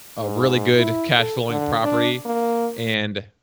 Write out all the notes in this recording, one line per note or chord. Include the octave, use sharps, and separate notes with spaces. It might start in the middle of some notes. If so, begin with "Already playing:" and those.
G#2
E4
A4
D3
D4
A#3